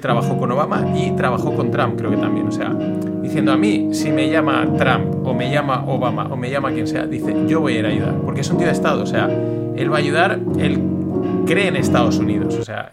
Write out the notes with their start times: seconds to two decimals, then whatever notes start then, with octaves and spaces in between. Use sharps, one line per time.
0.08 C#2 C#3 F#3 A#3
0.73 F#2 C#3 G#3 F#4
1.38 A#2 F#3 A#3 D#4
2.03 A#1 G#2 D#3 G#3 C#4
2.68 G#2 D#3 F#3 D#4
3.33 G#2 D#3 G#3
3.97 G#2 D#3 A#3 D#4
4.63 G#1 F#2 C#3 A#3
5.27 C#2 C#3 G#3 D#4
5.92 G#1 G#2 D#3
6.57 D#2 D#3 A#3
7.22 G#2 F#3 A#3 D#4 F#4
7.87 G#1 F#2 C#3 A#3 C#4
8.51 C#2 C#3 F#3 A#3 D#4
9.16 A#2 A#3 D#4
9.81 A#2 F#3 D#4 F#4
10.46 F#1 F#2 D#3
11.11 A#1 G#2 F#3 C#4 F#4
11.76 F#1 F#2 D#3 G#3 D#4
12.40 A#2 A#3